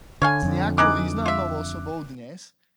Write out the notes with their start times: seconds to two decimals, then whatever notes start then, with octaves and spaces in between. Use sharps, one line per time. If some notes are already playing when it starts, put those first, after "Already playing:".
0.22 D3 C#5 F5 G#5
0.43 F2 D3
0.78 E3 D#4 G#4 D6 F#6
1.26 F4 E5